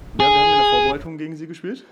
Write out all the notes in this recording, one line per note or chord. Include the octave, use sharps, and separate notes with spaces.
G#4